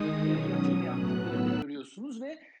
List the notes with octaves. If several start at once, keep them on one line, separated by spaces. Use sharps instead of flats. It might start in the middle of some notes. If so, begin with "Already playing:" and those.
Already playing: D#3 G#3 D#4 D#6
B2 F#3 C#4
A2 F#3 B3 F#6
E6